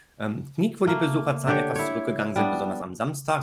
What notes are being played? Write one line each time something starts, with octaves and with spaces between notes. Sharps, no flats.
A3 A#3
D3 G4 C#5
E4 C#5
G3 B3 D4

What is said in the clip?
ähm, Knick, wo die Besucherzahlen etwas zurückgegangen sind, besonders am Samstag.